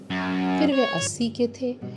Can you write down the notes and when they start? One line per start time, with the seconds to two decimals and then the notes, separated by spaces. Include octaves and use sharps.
0.10 F#2
0.72 C#5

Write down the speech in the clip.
फिर वे अस्सी के थे